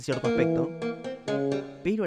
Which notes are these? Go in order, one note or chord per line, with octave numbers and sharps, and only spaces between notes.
G#3
A#3
E3
A#3
C4
C#3 G#3
G3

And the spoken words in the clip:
cierto aspecto. Pero